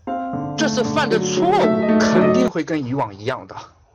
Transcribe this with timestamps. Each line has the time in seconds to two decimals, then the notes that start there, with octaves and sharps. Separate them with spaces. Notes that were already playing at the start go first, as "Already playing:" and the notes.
0.07 C4 F5
0.33 D3
0.59 A3
0.85 D3
1.11 F#3
1.37 F#3
1.63 A3 E5
1.82 D#5
1.88 A3
2.02 D5
2.15 F#3
2.21 D#5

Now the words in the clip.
这次犯的错误肯定会跟以往一样的。